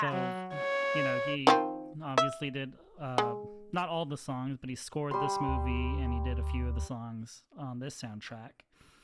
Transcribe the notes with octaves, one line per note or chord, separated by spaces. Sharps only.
F#3
C#5
D#3 F3 C4
E5
G#3
G3 C6
D2